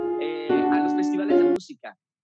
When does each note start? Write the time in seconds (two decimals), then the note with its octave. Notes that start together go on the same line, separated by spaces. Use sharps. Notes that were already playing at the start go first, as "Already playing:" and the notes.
Already playing: F4 G#4
0.49 D4 F#4
1.30 C#4 F4